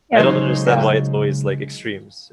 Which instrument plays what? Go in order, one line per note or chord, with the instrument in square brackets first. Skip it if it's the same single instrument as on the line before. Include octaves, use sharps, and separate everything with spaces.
[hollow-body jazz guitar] C#3 F#3 G#3 D#4 C5